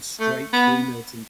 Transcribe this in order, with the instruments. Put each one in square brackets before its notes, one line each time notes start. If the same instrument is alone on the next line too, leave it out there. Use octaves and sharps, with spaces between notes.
[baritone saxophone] A3
B3